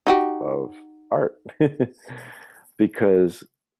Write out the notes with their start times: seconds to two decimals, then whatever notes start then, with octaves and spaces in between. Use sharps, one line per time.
0.07 D#4 F#4 G4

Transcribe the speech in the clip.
of art. Because